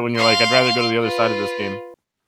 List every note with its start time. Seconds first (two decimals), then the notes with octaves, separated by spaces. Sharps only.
0.16 F5 C6
1.03 F4 B4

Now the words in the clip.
when you're like, I'd rather go to the other side of this game.